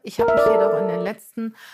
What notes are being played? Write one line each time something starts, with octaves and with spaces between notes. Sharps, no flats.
A#4
E5
D5
A4